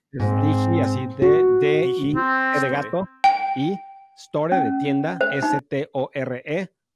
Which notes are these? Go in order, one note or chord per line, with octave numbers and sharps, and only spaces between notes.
G#2 C4
F#4
C4
G5
C#4
C5
D#4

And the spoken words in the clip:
Es Digi, así de D, I, e de gato, y Store de tienda, S-T-O-R-E,